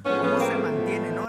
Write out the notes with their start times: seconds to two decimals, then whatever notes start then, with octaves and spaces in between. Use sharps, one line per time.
0.05 A2 F3 G#3 B3 C#4
0.22 B3 C#4
0.39 A#3 C4
0.55 A3 B3
0.71 A2 F3 G#3